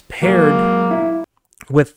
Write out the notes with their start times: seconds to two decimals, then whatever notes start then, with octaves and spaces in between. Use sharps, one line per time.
0.23 F#3 G#3 A#3
0.91 E4